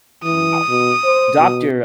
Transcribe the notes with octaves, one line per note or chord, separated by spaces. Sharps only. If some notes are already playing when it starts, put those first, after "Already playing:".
E3 D#6
B2
C5
B2